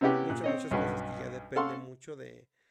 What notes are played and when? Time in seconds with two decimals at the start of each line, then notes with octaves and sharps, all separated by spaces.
0.01 C3 B3 C#4 E4 G4 B4
0.30 A#2 F#6
0.44 C4 C#5 D#5
0.71 B1 G2 C#4 F#4 B4
1.56 C#4 A4 F5 F#5 C6 C#6